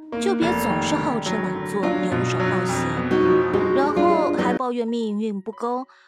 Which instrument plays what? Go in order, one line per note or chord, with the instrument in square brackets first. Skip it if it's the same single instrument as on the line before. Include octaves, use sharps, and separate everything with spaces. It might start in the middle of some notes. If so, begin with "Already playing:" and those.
Already playing: [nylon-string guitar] D#4
[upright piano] A#3
F1
D#3
D3
F#3
D3
[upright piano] F#3 [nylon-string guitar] D4 F4
[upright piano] B2
F#3
F2
B3
[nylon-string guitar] D#4 F#4
[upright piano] F3
[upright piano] G#3 [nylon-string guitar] D#4 F#4
[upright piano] G#3
[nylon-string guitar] D4 F4
[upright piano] G#3
[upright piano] F#3 [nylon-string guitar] B3 D#4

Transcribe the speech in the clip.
就别总是好吃懒做、游手好闲，然后还抱怨命运不公，